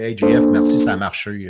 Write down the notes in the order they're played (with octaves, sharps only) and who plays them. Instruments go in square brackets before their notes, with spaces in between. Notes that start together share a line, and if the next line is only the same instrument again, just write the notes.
[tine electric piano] A#3 D4 A4 C5